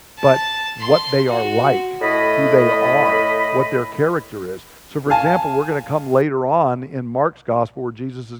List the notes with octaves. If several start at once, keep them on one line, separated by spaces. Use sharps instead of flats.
A5
C6
F#4
A2 D#5 B5
F5 G#5 A5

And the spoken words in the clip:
but what they are like, who they are what their character is. So, for example, we're going to come later on in Mark's gospel where Jesus is